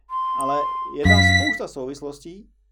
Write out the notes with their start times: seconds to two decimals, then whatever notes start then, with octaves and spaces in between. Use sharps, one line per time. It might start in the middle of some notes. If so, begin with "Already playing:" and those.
0.10 C6
1.05 F#2 F5 B6